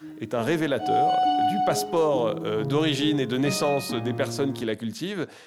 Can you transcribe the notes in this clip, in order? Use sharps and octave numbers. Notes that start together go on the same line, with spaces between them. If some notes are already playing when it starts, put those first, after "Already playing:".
Already playing: D#3
A3
D#3 F#5
D4
G#3
E3
C#3
G#3
F#3 D#5
A#2